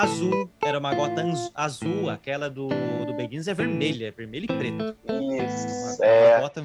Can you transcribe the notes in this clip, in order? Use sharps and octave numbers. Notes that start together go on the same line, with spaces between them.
A2 E3 A4
B4
A4
A2 E3 F4
A2 E3
A2 E3 D4
A2 E3
A2 E3 C4
A3
A3
A2 E3 B3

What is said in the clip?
azul, era uma Gotham az- azul, aquela do, do Begins é vermelha, é vermelho e preto. É Isso. uma, é, uma Gotham